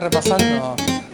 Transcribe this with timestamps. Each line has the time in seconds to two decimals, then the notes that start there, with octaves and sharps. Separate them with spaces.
0.12 A#3
0.25 A3
0.39 A#3
0.78 C#4
0.88 C4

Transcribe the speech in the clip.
repasando